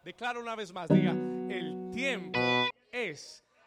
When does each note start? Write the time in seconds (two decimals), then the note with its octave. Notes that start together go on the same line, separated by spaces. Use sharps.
0.90 D#3 F#3 G3 B3 D#4
2.35 B2 B4